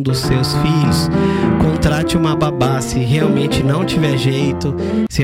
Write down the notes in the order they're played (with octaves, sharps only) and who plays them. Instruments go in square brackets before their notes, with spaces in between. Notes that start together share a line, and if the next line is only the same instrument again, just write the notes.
[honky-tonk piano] C3
[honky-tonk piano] F2 [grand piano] D3
[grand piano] D3
E2
G3
[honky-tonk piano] A#2
[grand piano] E2 [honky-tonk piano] A2
[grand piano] C4
E4
F3
[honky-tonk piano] C3 [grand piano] A#3
[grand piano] A#3
[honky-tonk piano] A3
[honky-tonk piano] G3 [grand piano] E4
[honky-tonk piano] A#3
[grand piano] C3 [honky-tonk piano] C4
[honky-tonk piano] D4
[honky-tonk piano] C4 [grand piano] E4
[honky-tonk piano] A#3
C4
[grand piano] F3
F2
F3
[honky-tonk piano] G3
A3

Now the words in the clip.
dos seus filhos. Contrate uma babá se realmente não tiver jeito, se